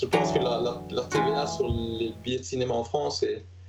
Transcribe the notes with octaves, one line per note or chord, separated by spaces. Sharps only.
D3 E3 F#3 D5 A#5
E3 G#3 A3 F4 F#4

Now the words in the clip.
Je pense que la, la, TVA sur les billets de cinéma en France est